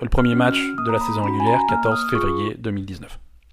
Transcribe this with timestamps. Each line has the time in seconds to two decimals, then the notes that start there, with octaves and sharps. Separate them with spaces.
0.18 F6
0.33 C#4 F#4
0.49 F6
0.78 A#3 D#6
0.89 A#5
1.01 B5
1.23 C#4 F#4 B5
1.40 G#5
1.47 A#5
1.69 A#3 F6
1.86 F6
1.92 D#6
2.14 F4 G#4 C#6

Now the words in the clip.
le premier match de la saison régulière, 14 février 2019.